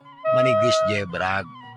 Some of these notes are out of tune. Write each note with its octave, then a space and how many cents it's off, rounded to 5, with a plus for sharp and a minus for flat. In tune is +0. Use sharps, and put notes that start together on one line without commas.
D#5 +40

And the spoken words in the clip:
Manigis jebrag